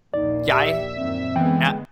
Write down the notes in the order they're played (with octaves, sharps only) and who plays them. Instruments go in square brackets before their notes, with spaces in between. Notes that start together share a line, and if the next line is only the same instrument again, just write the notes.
[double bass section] A#1 D#2 A#3 [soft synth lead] D#4 [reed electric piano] D5
[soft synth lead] G4 [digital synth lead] E5
[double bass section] F#2 A#2 D#3 [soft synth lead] C4
[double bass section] D3 G#3 B3 [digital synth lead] E3 [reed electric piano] G5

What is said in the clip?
Jeg er